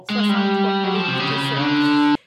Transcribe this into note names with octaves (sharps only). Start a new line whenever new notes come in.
G#3
G3
F#3
F3
C3
C#3
D3